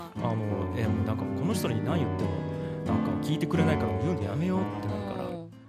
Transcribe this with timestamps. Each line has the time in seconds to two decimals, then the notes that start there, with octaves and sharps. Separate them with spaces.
0.15 G#2 F3 A#3 D4 F4 A4
0.50 F#2
0.83 F#2 C3 F3 A3 C4 F4
1.17 G2
1.51 D#3 F#3 A#3 D4 G4
1.85 F#2
2.19 D#3 G3 B3 E4 G#4
2.86 F2 D3 F3 A3
3.53 F#2 F3 A3 C#4 F4 A4
4.21 D3 F3 G#3 B3 E4
4.55 G#2
4.88 F#3 B3 D4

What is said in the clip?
あのえーもうなんかこの人に何言ってもなんか聞いてくれないからもう言うんでやめようってなるから。だかうん